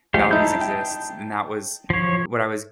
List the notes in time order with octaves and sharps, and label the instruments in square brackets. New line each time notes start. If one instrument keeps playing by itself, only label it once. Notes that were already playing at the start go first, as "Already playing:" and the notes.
[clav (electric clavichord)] F3 G#3 [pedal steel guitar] A3 G4 F5
[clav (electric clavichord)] D#4 E4 [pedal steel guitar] A5 G6
[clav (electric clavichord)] G5
[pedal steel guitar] F3 C#5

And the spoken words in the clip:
Values exist, and that was what I was.